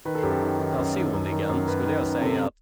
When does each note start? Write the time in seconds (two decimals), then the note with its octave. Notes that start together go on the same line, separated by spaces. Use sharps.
0.05 D#3 B4
0.15 A4
0.23 F#2 G4
0.31 A4
0.42 D#3
0.59 D#3
0.78 F#2
0.96 D#3
1.13 F#2
1.32 D#3
1.49 F#2
1.68 F#2 B4
1.85 D#3
2.04 F#2
2.21 C3 A4